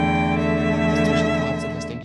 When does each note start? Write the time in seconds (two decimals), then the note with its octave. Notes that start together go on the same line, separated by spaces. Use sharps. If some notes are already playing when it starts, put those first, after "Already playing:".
Already playing: E2 D3 A3 G5
0.40 E5